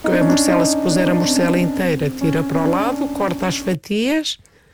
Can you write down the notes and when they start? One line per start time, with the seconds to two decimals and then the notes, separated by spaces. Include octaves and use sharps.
0.04 D#4
0.12 D4
0.21 C#4
0.29 D4
0.48 D#4
0.91 D4
0.98 D#4
1.06 D4
1.25 C4
1.34 C#4
1.77 C4
2.21 C#4
2.55 C#4
2.64 D4